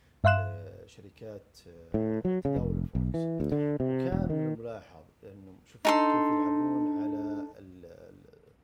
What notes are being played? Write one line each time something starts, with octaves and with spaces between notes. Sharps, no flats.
G2 E5 F5 C6 F#6 E7
A2
F#3
C#3
F1
B1
E3
D2
D3
C3
E1
D#3
D4 D#4 A4 C6